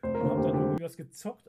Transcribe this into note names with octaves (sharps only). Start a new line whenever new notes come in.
F1 C5
A#4
D#2 D3
F1 G4
D3 G4